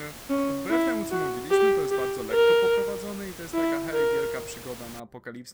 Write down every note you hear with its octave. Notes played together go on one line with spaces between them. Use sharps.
C#4
E4
F#4
G4
G4
A#4
E4
A#4